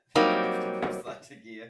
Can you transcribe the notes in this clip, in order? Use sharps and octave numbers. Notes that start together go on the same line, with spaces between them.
F#3 G3 A#3 C4 D#4